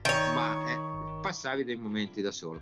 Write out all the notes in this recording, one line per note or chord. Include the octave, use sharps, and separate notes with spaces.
D#3 C#5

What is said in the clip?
ma eh, passavi dei momenti da solo.